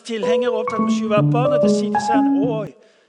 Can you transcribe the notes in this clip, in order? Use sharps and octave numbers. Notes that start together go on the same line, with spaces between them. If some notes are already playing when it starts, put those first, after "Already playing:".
B4
C#6
A3
D3
D5
G#3
G#5
C#4
D#3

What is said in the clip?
tilhengere er opptatt med å skyve barna til side. sier han, Oi,